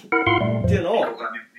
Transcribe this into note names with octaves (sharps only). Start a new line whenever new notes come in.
E4 A#4 F#5
G#2 E4 F4 F5 F#5 C6
A#2 G3 A3
F2 A2 F3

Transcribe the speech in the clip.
ていうのをお金ね。